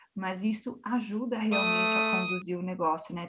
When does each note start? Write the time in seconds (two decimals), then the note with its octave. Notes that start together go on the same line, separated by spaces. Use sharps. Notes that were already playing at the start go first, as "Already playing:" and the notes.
1.52 A3 D#6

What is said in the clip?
Mas isso ajuda realmente a conduzir o negócio, né?